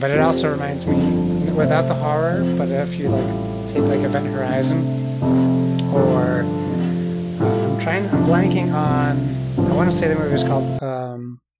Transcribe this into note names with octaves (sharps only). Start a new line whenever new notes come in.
F1 F2 F3 C4 G4
G1 F2 F3 D4
C3 A3 C4
F2 F3 C4
A1 A2 G3 F4
A2 G3 D4 F4 A4
C3 A3 D4
F1 F2 C3
G2 D3 F3 D4 A4
F1 F2 F3
A2 G3 F4 A4
F2 C3 F3 D4
C2 C3 G3 F4
A1 G2 D3 F3
C3 A3 F4 A4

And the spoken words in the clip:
but it also reminds me without the horror but if you like take like event horizon or um, i'm trying i'm blanking on i want to say the movie was called um,